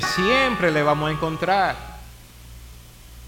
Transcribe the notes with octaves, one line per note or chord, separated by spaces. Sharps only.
F#4 G#4 D5